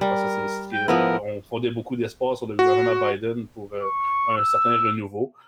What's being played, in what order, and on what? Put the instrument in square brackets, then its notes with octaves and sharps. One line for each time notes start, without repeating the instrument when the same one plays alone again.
[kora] G3 [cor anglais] A#4
[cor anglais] G5
[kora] F3 B3 E4 [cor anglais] A#4
[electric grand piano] F#4
[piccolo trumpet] C#6
E6